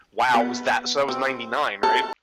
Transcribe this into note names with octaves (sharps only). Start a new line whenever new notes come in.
B3
C4
A4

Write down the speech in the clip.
Wow, was that? So that was ninety nine, right?